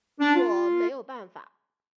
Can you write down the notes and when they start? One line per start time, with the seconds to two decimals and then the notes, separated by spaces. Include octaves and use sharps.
0.20 D4
0.35 F4